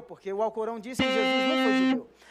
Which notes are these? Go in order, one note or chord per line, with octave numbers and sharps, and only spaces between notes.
C4 C5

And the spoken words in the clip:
porque o Alcorão diz que Jesus não foi judeu.